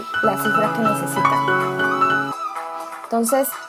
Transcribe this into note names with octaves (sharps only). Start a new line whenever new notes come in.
F#6
C#3 E6
F#6
E3 E6
C#3 E6
C#3 B5
C#6
B5
F#3 F#6
C#3 F#6
E6
C#3 F#6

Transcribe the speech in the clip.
la cifra que necesitan. Entonces,